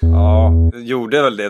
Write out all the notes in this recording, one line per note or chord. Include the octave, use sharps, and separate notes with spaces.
E2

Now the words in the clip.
Ja, det gjorde väl det.